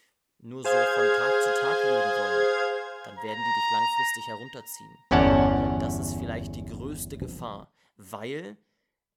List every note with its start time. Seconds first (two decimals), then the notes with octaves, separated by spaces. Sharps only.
0.64 G#4 C5 F5 G#6
3.19 A#5
5.11 G1 E2 C#4 D5 F#5 A5